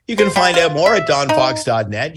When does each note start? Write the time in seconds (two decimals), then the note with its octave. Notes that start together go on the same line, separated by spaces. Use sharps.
0.18 C5
0.36 G3
0.54 F4
0.86 E5
1.29 D#4